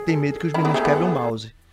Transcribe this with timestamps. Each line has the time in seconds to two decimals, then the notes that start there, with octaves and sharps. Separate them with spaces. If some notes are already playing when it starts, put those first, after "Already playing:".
Already playing: G#4
0.09 A4
0.54 C#4 E4
0.65 B3 D4
0.74 A3 C#4 G#4
0.85 B3 A4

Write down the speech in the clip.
tem medo que os meninos quebrem o mouse,